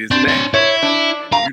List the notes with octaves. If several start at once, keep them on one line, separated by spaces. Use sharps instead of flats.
C4 D4
D4 C#5
E4 C#5
D4
F5 A#5